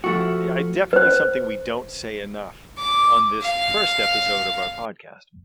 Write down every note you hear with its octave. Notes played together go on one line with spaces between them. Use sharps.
F3 A3 F#4
B4 C5
D6
F5